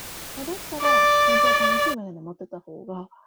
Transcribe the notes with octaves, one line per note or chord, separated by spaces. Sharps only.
D5